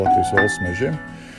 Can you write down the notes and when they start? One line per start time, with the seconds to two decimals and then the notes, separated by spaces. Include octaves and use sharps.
0.06 F#5
0.37 A6